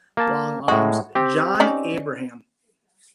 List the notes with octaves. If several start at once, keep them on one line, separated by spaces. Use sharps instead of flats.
A#3 A5
A2 G#3 F#4
C4 G4
C#4 D#4 D5